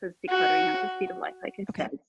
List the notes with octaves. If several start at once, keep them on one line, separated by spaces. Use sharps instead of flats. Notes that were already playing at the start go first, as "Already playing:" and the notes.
F#4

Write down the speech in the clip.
was Decluttering at the Speed of Life, like I Okay. said.